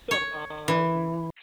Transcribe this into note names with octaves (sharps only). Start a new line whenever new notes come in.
C#5
E3